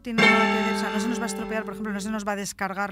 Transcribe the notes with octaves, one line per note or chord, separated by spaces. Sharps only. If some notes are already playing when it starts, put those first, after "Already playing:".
G3 A4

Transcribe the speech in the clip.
tiene nada que ver, o sea, no se nos va a estropear, por ejemplo, no se nos va a descargar